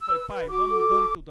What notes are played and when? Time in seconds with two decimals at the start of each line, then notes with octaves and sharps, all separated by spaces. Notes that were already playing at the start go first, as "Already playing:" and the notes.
Already playing: E6
0.10 B4
0.30 B4
0.49 F#4 D6
0.69 A4
0.89 F#4